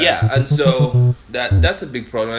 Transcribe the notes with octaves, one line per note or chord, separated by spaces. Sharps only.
A2
B2
D3
E3
D3
B2
G2
E2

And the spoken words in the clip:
yeah, and so that that's a big problem.